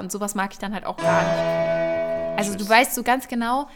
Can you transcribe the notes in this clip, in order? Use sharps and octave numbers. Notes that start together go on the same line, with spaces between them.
E2 E4